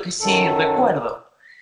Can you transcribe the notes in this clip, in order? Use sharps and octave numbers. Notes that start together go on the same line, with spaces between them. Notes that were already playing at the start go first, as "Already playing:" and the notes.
F#2 D#3 F#3 A4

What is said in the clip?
que sí recuerdo.